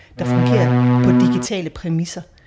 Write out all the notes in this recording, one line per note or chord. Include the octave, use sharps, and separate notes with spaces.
B2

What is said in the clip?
der fungerer på digitale præmisser?